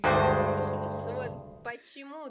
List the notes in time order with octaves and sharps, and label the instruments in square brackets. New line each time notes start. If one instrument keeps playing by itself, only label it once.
[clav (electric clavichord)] D2 G2 G#3 [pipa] G3 F#4 C5